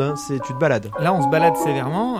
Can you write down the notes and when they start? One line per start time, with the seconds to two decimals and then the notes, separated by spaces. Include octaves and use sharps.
0.09 D4 D6
0.40 C#5 B5
0.93 C5 C#5 F#5 B5 C#6
1.17 C#4 G#5
1.38 B4 D#5 G#5 A#5 B5
1.60 E4 F4 G4 G#4 E5